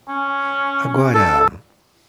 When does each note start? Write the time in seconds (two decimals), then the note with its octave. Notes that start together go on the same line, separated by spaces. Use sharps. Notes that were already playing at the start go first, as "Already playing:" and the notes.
0.08 C#4
1.14 A4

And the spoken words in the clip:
Agora,